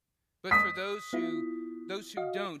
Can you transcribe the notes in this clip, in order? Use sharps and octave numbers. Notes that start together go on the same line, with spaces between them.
D#6 B6
B3 E4 F4
F#4 D#5 F5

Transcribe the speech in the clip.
But for those who those who don't,